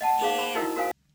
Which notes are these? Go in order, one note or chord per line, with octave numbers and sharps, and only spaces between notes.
D#5 F#5 A5
D#4 G#4 C5 F5 D6
C5 B5
D#4 E4 F#4 A#4 D#5 E6
F#4 A#4 C5 F5 G#5 D#6